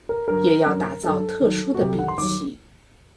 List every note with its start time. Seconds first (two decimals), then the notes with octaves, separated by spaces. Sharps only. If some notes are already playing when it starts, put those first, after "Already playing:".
0.09 A#4
0.28 G2 D3 F#3 A#4
0.66 F#2 D3 F#3
1.03 G2 F#3 A4
1.41 D#2 D#3 F#3
1.75 F#4
1.80 C2 C3 F#3 G4
1.89 A4
1.99 F#5
2.08 C6
2.18 D#2 D#3 F#3 D6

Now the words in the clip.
也要打造特殊的兵器。